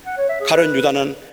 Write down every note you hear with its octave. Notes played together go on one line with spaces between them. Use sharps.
F#5
C#5
E5
G#4
B4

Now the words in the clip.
가련 유다는